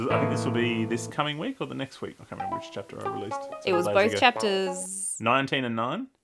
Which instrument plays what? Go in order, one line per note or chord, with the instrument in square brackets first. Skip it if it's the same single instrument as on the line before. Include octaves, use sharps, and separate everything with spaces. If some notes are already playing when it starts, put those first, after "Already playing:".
[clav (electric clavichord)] A2 E3 A#3 E4 D#5
G5
E4
G4
C#4
D#5
G#4
C#5
A2
C#4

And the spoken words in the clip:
I think this will be this coming week or the next week. I can't remember which chapter I released. It was both ago. chapters 19 and 9.